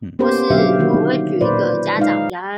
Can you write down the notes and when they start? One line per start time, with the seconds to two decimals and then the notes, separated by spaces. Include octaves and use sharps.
0.19 A#3 B3 C#4 G4 C5
0.50 B2 D3 F#3 G4 E5 F5
0.79 D#3 A#3 F#4
1.41 A#2 B4 C5 D5
1.98 G#3 D#4 F5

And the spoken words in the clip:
或是我会举一个家长比较